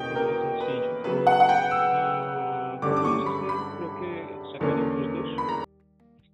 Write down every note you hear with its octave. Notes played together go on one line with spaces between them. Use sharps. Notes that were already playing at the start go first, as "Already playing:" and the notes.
Already playing: E2 B2 A#3 C#4 G5
A#4
B4
C#3 F#3 B3 B4
F#5
F#5
G5
E6
G2 D3 G3 C#4 D6
D6
C#6
B5
B5
E2 D3 A#3 C#4
B5
A#5